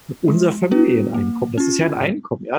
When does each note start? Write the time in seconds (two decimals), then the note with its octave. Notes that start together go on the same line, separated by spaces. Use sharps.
0.28 G#3
0.71 B3 D4 F#4 B4
1.14 A#3
1.58 C#4 F4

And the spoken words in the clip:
unser Familieneinkommen. Das ist ja ein Einkommen, ja.